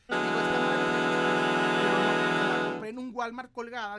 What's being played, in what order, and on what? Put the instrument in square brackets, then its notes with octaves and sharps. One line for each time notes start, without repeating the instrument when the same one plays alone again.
[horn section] D3 E3 F#3 G#3 B3